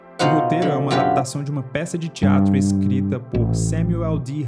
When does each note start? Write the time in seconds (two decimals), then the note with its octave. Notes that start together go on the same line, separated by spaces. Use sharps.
0.19 B2 D#4 F4 C5 F#5
0.62 D3
0.91 F#2 F4 G4 B4
2.23 G2
3.35 A1